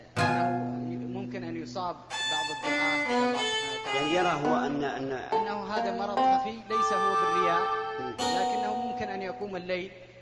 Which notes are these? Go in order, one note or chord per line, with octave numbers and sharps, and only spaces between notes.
B2 F4 G#5
A5
D4
B3
A4
G#4
B3
A4
A#3
C4
A4 G5 D6
B3 C#4 F#4 A#4